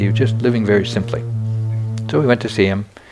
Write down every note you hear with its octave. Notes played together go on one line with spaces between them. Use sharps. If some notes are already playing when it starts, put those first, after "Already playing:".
Already playing: A2
A#2
A2
A2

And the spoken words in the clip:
He was just living very simply. So we went to see him.